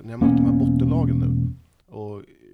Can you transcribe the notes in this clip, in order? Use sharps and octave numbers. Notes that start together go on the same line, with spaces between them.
E1 A#3 B3 C#4